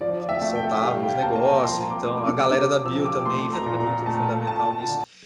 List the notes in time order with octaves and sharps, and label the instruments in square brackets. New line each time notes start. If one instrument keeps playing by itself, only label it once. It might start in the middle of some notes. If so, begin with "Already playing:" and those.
[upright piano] F3 D5
E5
A3
G5
G3 F5
G5
G5
A#3 A5
A5
A#5
A#5
F3 C6
D6
A3
D6
C3 D6
F3 E6
D6
A3 C6
A#5
A#2
A#5
A3 A5
A#2 A5
D3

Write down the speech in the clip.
que soltava os negócios. Então, a galera da Bill também foi muito fundamental nisso.